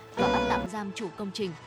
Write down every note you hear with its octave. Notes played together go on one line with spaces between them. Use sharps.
C2 B2 F#3 A#3 C#4 B4